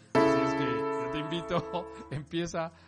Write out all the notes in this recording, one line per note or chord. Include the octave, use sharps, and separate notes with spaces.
C#3 E4 A4